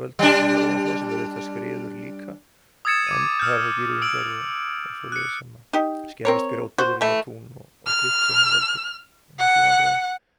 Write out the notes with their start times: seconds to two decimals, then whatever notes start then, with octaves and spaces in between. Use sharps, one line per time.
0.19 G3 D4
2.85 D#6 E6 G#6 A6 C#7 E7
3.07 D6 G#6 D#7
3.40 E6 F6 G6
4.02 E6 D7 F#7
5.12 F#6 C#7
5.73 D#4 G4
6.25 C4 A#4 C#5
6.78 F#4 C5
7.01 E3 A3
7.86 F6
9.39 F#5